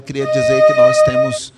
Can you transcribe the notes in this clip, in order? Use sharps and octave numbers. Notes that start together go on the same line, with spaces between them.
D#5